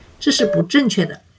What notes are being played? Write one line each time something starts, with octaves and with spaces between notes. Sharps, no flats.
D5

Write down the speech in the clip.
这是不正确的。